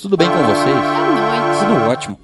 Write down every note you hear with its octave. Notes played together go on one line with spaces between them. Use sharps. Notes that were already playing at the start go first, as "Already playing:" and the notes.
D3 F4 E5 G5 C#6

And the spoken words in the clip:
Tudo bem com vocês? Boa noite. Tudo ótimo.